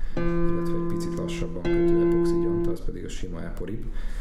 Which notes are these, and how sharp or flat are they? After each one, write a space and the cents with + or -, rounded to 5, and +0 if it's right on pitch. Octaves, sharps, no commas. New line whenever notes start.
F3 -45
F3 -40